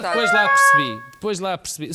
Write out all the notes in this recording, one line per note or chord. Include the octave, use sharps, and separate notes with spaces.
D#5
F5
G#5
C#5